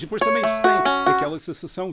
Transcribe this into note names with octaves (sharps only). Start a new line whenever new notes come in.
C#5
A3
F#4
C#4
F#4